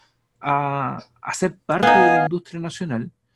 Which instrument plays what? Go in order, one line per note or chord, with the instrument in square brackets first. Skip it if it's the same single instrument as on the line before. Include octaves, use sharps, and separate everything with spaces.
[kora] B3 D#4 [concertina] F5 G#5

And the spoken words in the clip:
a, ser parte de la industria nacional